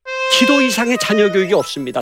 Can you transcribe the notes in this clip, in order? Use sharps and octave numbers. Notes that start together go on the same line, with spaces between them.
C5
D#5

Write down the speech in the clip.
기도 이상의 자녀 교육이 없습니다.